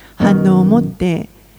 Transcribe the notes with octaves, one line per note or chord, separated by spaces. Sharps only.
F#2 B2 D#3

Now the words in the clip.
反応を持って